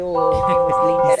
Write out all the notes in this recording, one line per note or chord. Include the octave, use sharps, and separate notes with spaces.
C5 G5 B5 D6
C5 G5 B5 D6
C5 G5 B5 D6
C5 G5 B5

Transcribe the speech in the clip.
o quem você lhe interessa.